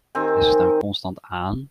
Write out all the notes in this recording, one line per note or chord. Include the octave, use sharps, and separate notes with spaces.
D#3 C4 G#5